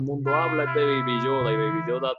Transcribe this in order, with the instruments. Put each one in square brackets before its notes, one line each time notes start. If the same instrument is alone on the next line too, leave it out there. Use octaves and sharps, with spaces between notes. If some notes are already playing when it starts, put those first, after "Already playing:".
Already playing: [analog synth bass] C3
[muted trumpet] F4
E4
[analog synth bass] C3
D3
E3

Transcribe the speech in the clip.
el mundo habla es de Baby Yoda, y Baby Yoda